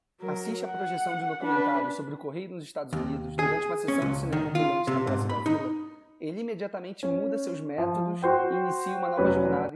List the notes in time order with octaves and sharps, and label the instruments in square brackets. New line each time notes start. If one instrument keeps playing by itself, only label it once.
[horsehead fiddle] F#3 A#4
F#5
D4 B4
[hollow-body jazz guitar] D#2
G#4
C#4
C#2
D#3
F4
C3
G#2
B5
D#4
[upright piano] C#4
F3
F#4 C5 G5
F1 F#3 C#4 B4